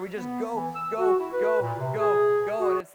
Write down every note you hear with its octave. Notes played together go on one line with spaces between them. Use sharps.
B3
E3
E6
F#4
E4
B4
A#2
C3
G#4
F#4